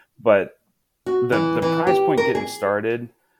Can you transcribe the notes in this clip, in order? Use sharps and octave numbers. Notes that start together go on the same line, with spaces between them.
F#4
E3
E3
G4
A#4
G#4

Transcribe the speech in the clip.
But the the price point getting started